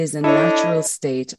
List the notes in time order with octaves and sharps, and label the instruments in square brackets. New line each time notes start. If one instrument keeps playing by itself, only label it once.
[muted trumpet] D4 [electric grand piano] E4 C#5 [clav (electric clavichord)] A4 [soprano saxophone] D#5